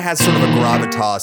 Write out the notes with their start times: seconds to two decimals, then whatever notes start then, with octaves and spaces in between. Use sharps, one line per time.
0.20 A#2 D#3 E3 C5
0.73 A#3 F#4 G4